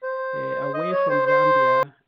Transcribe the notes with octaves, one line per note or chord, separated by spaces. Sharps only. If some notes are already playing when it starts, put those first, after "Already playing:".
C5
D#5
C#5
C5
C5